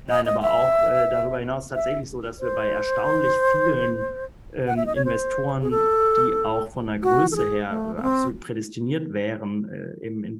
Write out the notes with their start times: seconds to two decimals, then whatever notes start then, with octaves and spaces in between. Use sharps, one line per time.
0.09 D#5
0.26 D#5
0.42 E5
1.75 E5
2.40 C5
4.67 F#5
4.77 E5
4.86 D#5
4.95 C#5
5.05 C5
5.62 G#4
5.70 A4
7.03 F#4
7.32 A4
7.36 G#4
7.69 A3
7.96 A3
8.02 C4